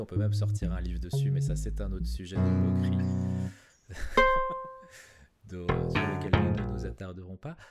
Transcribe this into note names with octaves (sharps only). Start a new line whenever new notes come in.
G#2
A#1
C#3
G#1
A#1
F#2 B2
C5
E1
F#2 D3
F2 G#2 C#3 F3
A#1